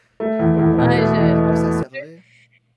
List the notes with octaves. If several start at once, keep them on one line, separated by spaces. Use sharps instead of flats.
A3
E2
E2
B2
A3
E2